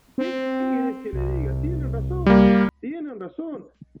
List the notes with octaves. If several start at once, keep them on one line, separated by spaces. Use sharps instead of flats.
C4
C2
G3 A#3